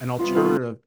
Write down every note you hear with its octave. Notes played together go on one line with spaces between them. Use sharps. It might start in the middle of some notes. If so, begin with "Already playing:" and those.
C3 G3 B3 F4
F4 A4